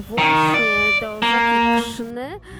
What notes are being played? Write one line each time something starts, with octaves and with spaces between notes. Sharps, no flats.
D#3
D5
A#3